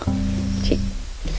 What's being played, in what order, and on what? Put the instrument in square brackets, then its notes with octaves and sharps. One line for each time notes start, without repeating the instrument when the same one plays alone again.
[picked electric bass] E2 A2 G3 C4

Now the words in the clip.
Sí.